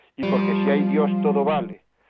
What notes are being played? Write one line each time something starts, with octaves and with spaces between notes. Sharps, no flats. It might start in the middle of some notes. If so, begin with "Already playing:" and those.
F3 G3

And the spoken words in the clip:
y porque si hay Dios todo vale,